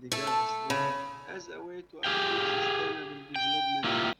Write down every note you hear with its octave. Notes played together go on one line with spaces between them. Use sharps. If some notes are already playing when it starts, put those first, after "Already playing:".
A3 A4
A5
C#3 B5
G4 G#4 F5 G5
G5
A#3 E4 F4 G4